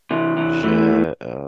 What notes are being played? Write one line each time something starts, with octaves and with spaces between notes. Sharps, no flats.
C3 E3
C3 E3
E3 A3